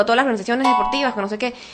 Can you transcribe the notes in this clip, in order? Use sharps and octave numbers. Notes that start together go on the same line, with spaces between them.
F#5 A5 B5 C#6